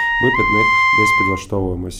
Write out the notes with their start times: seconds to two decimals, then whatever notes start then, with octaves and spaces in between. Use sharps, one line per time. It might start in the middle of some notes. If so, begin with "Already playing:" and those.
Already playing: A#5
0.35 C6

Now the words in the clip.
ми під них десь підлаштовуємось.